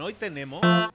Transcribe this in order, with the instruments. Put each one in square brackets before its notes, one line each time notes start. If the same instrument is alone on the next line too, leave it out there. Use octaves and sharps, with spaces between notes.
[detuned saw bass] F3 [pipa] A3